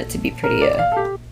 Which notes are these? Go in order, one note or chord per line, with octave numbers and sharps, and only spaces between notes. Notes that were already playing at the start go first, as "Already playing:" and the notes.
Already playing: A4
A#4
D5
F5
A4
G4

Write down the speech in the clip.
it to be pretty. Uh,